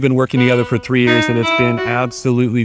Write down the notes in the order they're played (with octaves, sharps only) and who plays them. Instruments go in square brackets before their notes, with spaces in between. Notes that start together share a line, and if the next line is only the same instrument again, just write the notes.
[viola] B3
D#4
E4
F#4